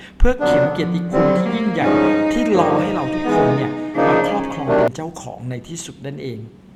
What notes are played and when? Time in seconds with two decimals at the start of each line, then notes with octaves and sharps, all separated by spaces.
0.40 F2 D3 F#3 B3 D4
0.75 F3
1.11 D3 F#3 G3 C4
1.46 A#3
1.81 G2 D3 F3 G#3 C#4 D#4
2.53 G2 D3 F3 A#3 D#4
3.24 E3 G#3 B3
3.95 C#3 F3 A#3 D4 D#4
4.30 C#4
4.66 C3 D#3 F#3 A3 D4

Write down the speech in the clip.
เพื่อเข็มเกียรติคุณที่ยิ่งใหญ่ที่รอให้เราทุกคนเนี่ยมาครอบครองเป็นเจ้าของในที่สุดนั่นเอง